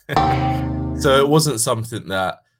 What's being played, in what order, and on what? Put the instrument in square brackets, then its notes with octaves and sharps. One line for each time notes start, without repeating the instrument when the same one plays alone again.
[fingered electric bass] D#2 [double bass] C3 [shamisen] G4